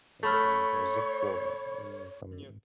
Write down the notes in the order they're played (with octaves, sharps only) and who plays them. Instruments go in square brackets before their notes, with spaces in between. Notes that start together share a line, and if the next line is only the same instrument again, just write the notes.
[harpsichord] A3 [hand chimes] A4 B5 F6 [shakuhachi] C#5